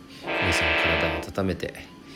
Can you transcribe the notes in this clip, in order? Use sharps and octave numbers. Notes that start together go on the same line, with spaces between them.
D3 D#3 F3 G3 C#4 E4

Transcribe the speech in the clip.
皆さん体温めて